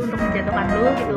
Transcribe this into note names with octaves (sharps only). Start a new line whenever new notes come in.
A1 D#5
F3 F5
D#5
A2 F5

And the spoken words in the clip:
untuk menjatuhkan lu gitu.